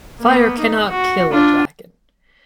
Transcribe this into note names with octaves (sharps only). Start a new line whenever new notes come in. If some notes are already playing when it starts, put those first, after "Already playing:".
A#3 B3
D#4
F#4
D4 F4